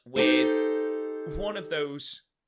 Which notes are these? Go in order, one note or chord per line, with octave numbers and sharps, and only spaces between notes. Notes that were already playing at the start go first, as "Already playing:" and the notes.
D#4 G4 A4 C5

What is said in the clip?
with one of those